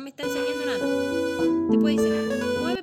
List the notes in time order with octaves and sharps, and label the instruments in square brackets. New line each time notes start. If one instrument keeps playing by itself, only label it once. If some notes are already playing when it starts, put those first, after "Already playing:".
[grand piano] C#4 [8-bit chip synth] B4
[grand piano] C#4
C#4
E4
E4
A3
[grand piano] A4 [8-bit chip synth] D5
[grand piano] B3 [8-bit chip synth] C#5
[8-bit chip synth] B4
[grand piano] B3